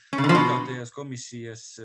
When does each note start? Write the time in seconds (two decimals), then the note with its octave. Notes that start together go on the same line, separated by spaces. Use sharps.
0.13 C#4
0.18 C#3
0.24 D3
0.29 F3
0.35 B2